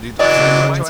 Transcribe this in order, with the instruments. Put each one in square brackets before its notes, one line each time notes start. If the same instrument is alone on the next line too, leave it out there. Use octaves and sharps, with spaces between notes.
[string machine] C#3 [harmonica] E3 F#3 D4 [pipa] G#4 D5 [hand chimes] D#5